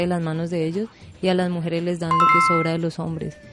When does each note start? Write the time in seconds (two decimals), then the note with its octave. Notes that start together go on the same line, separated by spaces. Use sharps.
2.11 C6
2.20 E6
2.29 C7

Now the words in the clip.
de las manos de ellos y a las mujeres les dan lo que sobra de los hombres.